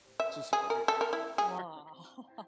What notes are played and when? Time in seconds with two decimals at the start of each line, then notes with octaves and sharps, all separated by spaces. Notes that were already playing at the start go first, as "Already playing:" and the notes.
0.20 E5
0.53 G#4
0.70 A#4
0.88 A4
1.01 A#4
1.13 E4
1.38 G#4